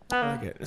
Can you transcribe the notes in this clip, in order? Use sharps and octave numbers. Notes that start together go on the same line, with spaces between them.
B3
A#3